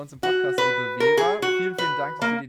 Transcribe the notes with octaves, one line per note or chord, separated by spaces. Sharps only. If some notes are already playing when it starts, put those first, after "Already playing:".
F#4
B4
A#4
G#4
F#4
B4
A#3